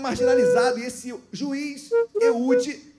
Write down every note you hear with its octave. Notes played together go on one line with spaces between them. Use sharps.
B4
A#4
G#4
A#4
B4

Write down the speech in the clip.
marginalizado e esse juiz, Eude,